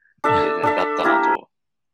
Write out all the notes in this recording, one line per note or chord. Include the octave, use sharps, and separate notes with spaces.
D4 A4 E5
D4 A4 E5
A#3 E4 G4 A#4